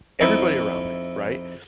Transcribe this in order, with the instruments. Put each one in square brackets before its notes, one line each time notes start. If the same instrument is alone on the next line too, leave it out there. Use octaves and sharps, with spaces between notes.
[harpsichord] F2 D#4 E4